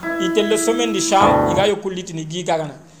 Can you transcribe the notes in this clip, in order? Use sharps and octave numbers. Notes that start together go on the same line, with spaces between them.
E4
D2 G2 B2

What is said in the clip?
itelle somen di sham iga yo kulliti ni giga gana